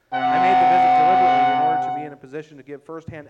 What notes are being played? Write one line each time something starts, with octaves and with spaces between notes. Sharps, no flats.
C3 F#5